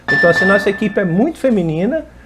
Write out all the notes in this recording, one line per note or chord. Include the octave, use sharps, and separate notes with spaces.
A6
A6